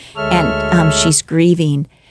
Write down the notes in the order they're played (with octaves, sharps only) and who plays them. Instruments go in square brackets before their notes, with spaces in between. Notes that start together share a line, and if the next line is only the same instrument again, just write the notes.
[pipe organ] D2 G#3 A4 C#5 E5 F6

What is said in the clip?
And um, she's grieving.